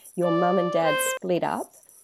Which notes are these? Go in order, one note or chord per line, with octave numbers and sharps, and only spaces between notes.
D5
C5